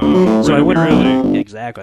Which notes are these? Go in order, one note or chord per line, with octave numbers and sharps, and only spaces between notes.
D2
F#3
A2
D2
A#1
E3
B1
C3
G1